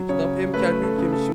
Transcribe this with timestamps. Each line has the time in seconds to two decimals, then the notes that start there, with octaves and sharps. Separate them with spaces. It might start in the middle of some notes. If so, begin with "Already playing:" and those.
Already playing: F#3
0.09 C#3 C#5
0.54 A3 B4
0.83 A4
0.98 C#3
1.12 A4